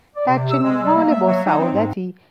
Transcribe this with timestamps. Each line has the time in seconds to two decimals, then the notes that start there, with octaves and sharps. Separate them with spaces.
0.15 D5
0.27 C3
0.50 E6
0.63 G#3
0.82 G3
0.95 A#3
1.10 E5
1.26 F#3
1.46 D#4
1.58 C4
1.72 G#2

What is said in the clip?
در چنین حال با سعادتی